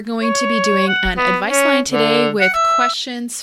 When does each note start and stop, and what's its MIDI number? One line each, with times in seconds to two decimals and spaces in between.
0.21 0.85 73
0.88 1.10 78
1.17 1.38 59
1.44 1.78 61
1.91 2.29 50
2.40 2.52 78
2.53 2.89 76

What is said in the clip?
going to be doing an advice line today with questions